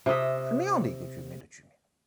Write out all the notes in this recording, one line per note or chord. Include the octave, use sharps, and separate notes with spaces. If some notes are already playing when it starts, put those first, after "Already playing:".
C3 A#4 D#5 E5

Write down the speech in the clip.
是那样的一个愚昧的局面。